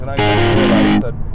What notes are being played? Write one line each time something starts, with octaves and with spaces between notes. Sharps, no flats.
G#2 D#4 G#4
F4
G#3 C4 F4
D#4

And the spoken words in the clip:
And I quickly realised that